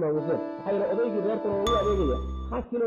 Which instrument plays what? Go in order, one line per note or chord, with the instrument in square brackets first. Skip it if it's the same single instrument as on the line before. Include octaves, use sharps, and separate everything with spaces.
[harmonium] D4 E4
[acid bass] C2 [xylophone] D6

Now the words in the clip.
maamuuseen. Maxaa yeele odaygii reerkuna waa u adeegaya xaaskiina